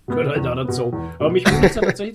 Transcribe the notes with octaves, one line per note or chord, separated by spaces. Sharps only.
B2 B3
E2
B2 B3
E2
B2 B3
D2